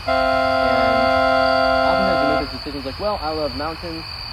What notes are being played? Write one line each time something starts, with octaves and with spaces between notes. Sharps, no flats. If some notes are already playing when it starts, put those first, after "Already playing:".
C4 E5 F5